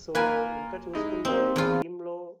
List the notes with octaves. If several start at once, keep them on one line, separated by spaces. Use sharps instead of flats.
A#3 F4 A#4 B4 G#5
G#3 D#4 E4
A#3 C4 D#4
E2 F4